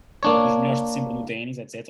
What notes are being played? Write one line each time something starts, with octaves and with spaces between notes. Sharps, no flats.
A#3 D4 C#5